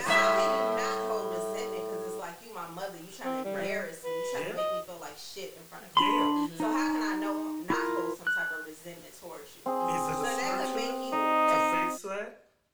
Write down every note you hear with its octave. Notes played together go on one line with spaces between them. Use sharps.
A2 G3 E5
C4
G3
B4
D#5
D4 B5 C6
D#4
E4 F4 A#4
F#6
C4 G#4
D#4 D#5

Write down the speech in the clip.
Now, how can you not hold resentment? Because it's like you, my mother. You trying to embarrass me. You trying Yeah. to make me feel like shit in front of people. Yeah. So how can I know not hold some type of resentment towards you? Is it So a that could scripture make you. to fix that?